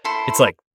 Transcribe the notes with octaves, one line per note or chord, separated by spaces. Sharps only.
E4 A4 C5 C6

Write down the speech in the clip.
it's like